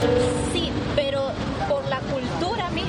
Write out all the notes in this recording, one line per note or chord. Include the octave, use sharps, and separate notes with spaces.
B3 D4 A#4 B4 C#5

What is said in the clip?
sí, pero por la cultura